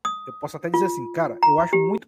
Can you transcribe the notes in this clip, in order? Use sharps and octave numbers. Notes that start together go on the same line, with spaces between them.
D#6
F4
A#5
G4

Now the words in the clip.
eu posso até dizer assim, cara, eu acho muito